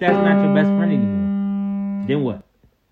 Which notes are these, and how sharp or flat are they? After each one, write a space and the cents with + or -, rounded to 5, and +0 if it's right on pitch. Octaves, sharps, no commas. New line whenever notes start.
G3 +25